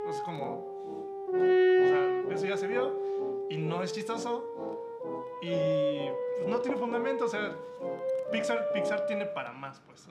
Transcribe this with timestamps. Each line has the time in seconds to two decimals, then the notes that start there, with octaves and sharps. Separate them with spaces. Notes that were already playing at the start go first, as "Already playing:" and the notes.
Already playing: G#4
0.37 F#2 C#3 F3 A#3 C#4 G4
0.83 G#2 E3 G3 A#3
1.29 F2 D3 F3 A3 F#4
1.77 F2 C3 E3 G3
2.22 D2 C3 D#3 F#3 G4
2.68 F#2 D#3 F#3 A3 C4
3.16 B2 G#3 C#4
3.62 A#2 G3 A#3 A4
4.08 B2 F#3 B3 D4 A#4
4.55 G#2 E3 A3 C4
5.01 C3 E3 G#3 B3 B4
5.47 G2 D#3 G#3 C4 C#5
5.94 A#2 G3 C4 B4
6.40 D2 C3 E3 G3 A#3
6.87 C#3 F#3 A3 A#4
7.33 F#2 C#3 E3 A3 B4
7.79 C#3 F3 A#3 C#4 C5
8.26 F#2 D3 F#3 A3 D5
8.72 G#2 F3 G#3 C#4